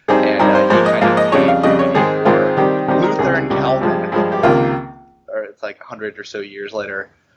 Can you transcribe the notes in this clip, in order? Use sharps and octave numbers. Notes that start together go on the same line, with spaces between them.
G2 G3 C4 D#4 G#4
G2 G3 C4 D#4 A#4
C5
G#2 F3 A#3 C5
D#5
G#2 F3 A#3 F5
D#5
F2 C#3 G3 C#5
F5
F2 C#3 G3 D#5
C#5
G#2 D#3 G#3 C4 G#4
G#2 D#3 G#3 C4 F4
C3 D#3 G3 C4 D#4 G4
C3 D#3 G3 C4 D#4 G4
A#4
C#2 C3 G3 G#4
C#2 C3 G3 G4
G4
G2 F3 G#3
G2 F3 G#3
G4
C#2 C3 D#3 A#3 F4